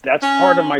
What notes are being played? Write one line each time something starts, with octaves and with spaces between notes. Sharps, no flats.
C#4